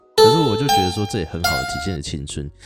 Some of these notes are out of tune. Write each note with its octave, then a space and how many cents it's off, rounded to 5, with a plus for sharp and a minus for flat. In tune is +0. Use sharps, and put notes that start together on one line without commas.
A4 -5
G5 +30
F5 +10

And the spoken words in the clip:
可是我就觉得说这也很好的体现了青春，